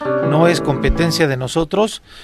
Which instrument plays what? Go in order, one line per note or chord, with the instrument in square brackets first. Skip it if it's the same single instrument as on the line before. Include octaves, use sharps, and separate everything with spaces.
[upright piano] C3 [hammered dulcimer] C#4 D4
[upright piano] E3
A3
E3
A2
E3